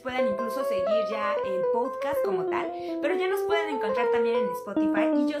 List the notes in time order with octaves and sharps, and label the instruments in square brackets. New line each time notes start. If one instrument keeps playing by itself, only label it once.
[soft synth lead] C5
C5
C#5
E5
D#5
C#5
D5
B4
C5
B4
C5
C#5
C5
G4
F#4
F4
E4
F4
E4
F#4
G4
G#4
A4
C5
B4
A#4
B4
D#4
D#4
D4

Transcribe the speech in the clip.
puedan incluso seguir ya el podcast como tal pero ya nos pueden encontrar también en Spotify y yo